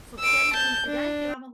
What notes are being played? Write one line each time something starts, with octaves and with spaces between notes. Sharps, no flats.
E6 D7
A5 G6
D4